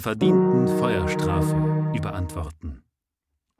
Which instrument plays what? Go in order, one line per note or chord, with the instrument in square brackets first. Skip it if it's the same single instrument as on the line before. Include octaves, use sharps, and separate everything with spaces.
[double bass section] D#3 [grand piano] F#3